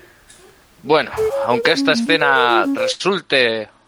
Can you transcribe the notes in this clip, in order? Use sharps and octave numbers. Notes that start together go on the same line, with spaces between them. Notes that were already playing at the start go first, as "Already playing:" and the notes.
A4
C#5
A#4
B4
C#4
A#3
D4
B4
A#4
F4
C#4
C5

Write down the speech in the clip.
Bueno, aunque esta escena resulte